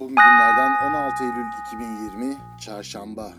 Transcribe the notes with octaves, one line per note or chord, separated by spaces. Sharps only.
G#5 D#6 F#6 A#6